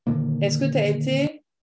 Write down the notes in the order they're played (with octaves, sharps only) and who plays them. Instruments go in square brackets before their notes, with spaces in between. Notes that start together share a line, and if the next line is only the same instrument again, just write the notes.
[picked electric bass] A#2 D3 D#3 A#3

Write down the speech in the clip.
Est-ce que tu as été